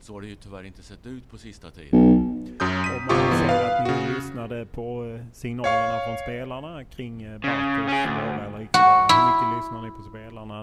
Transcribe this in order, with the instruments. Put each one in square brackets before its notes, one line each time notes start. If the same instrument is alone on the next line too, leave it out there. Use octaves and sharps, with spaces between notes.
[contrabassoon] B1
[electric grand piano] F#2 F#3 D#6 G6
B6 D#7
G1 C3 F4 G4 C#6 D#6
G1 E3 B3 F4
B4 F5
C#3 F#4
C#5 F5 C#6
[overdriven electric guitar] C#3
C#4 G#4
D2
[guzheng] F#4
E4